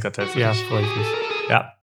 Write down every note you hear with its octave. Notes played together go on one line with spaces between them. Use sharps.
F#4
G4
G#4
A4
A#4
A4
G#4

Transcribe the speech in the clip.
Kartell für Ja, dich. freue ich mich. Ja.